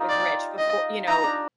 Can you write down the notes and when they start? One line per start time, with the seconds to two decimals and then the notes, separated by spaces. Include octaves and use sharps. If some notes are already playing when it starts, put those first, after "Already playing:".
Already playing: D#4 F4 G4
0.09 D5
0.59 D#5
1.08 D#4 A#5
1.24 D4